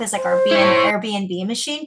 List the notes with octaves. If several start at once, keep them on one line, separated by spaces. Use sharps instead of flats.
C5
E4 C#5